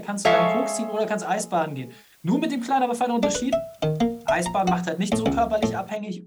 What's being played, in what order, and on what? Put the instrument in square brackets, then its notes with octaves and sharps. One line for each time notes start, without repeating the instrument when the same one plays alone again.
[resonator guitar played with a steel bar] G#3 A4 C#5 E5 F5
[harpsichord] D4
B4
E5
D#3
A#3
E5
A#5
F#4
A2
C#2
A2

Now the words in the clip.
kannst du deinen Koks ziehen oder kannst Eisbaden gehen. Nur mit dem kleinen, aber feinen Unterschied, Eisbaden macht halt nicht so körperlich abhängig